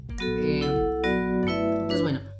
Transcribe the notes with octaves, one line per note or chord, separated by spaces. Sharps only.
F#3 B3 F#4 A4
E4 A4 F#5
F#3 B3 F#4 D5
A3 E4 B4 E5
D4 B4